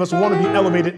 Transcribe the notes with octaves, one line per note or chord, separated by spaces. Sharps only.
F4
F#4
G4
A2 E3 G#4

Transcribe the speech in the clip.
us want to be elevated